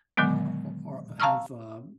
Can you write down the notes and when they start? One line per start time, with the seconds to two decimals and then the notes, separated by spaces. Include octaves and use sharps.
0.17 A#2 D3 D#3 F#3 G#3 B3
1.20 F5 A5 A#5 C#6 E6 F6